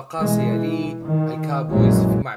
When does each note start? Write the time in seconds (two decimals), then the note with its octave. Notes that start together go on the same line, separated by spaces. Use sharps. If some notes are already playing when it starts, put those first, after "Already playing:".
0.19 B2 E3 G#3
0.47 E3
1.05 D#3
1.71 A#1 F#2 A#2 E3 F#3 G#3